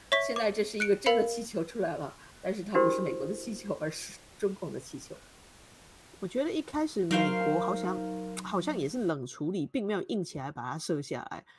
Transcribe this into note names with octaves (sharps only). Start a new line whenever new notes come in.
C#5 E5 C#6 B6
D6
F#6 C#7 D7
A#4 F5 B5 C#7
D4 E4 F#4 G4 A#4 C5
F#3 D#4 A#4 C5 F5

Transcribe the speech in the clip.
现在这是一个真的气球出来了，但是它不是美国的气球，而是中共的气球。我觉得一开始美国好像好像也是冷处理，并没有硬起来把它射下来。